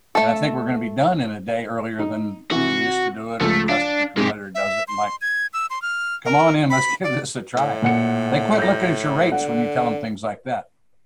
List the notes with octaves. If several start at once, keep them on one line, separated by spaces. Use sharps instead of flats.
A3 A4
D#4
C3 E3 F#4
C#2 F3 A3 A4
D4 F5
G#2 C3 G#3 G4
E5
C6
G#6
E6
C6
F6
A#4
B5
D5
A2
A#2 F#5 C#7
G6 A#6
D3 F#5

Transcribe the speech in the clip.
And I think we're going to be done in a day earlier than we used to do it or the customer competitor does it. And like, come on in, let's give this a try. They quit looking at your rates when you tell them things like that.